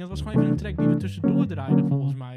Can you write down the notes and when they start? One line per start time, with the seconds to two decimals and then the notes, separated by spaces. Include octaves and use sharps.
0.12 D2
0.34 C3 E3 A3 D4
0.57 D2
0.79 C3 E3 A3 D4
1.01 G2
1.24 D3 F#3 A#3 C#4
1.46 G2
1.68 D3 F#3 A#3 C#4
1.91 C#3